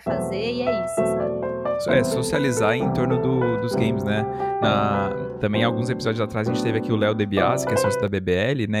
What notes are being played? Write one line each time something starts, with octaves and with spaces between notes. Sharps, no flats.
E2 B2 F#3 A3 C4 E5
E5
E2 B2 F#3 A3 C4 E5
D5
C5
D5
C2 C3 E3 B3 E4 C5
A4
B4
A4
C2 C3 E3 B3 E4 G4
A4
B4
D2 C3 G3
G4
G4
D2 C3 G3 D5
B4
A2 F#3 B3 D4 C5
A2 F#3 B3 D4
C3 F#3 C4 E4 D5
B4
C5
B4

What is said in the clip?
fazer e é isso, sabe? É, socializar em torno do, dos games, né? Na, também alguns episódios atrás a gente teve aqui o Léo Debiase, que é sócio da BBL, né?